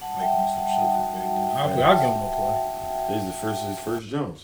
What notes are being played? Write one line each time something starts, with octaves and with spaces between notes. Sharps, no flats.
G3 F#5 A5
G3 E5 G5
G3 E5 G5
G3 F#5 A5
D#4
F#4
F#4
D#4
F#4 E5 G5
F#4 E5 G5
F#4 F#5 A5
E5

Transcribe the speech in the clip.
like on some shit from back then. I'll, I'll give them a play. This is the first his first Jones.